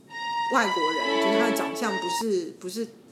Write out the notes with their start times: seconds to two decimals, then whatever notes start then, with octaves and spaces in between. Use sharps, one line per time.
0.12 A#5
0.56 B5
1.00 C#4 E4 A4
1.87 A#5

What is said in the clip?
外国人，就是他的长相不是不是